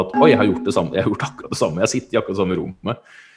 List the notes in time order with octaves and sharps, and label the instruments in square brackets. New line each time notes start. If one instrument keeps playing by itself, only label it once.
[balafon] B3 C4 G#4 G#5